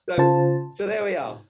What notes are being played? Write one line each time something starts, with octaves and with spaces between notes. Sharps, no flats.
C#3 F4 C5 A5